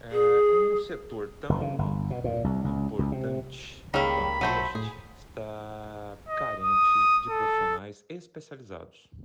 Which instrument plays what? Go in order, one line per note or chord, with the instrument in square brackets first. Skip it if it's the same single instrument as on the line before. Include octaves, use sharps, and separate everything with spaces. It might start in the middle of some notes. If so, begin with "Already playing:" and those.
[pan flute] G#4
[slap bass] F#1
C#3
G1
B2
A#2
C2
C#2
C#2
C3
[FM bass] C#2 [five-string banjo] D#3 G3 A#3 [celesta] G#4 C#5 E6 [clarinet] B5
[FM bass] B1 [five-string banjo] F#3 A3 C5 [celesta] C6 G6 D#7
[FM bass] A2 [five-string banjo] G#4
[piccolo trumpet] D#5
D#6
A4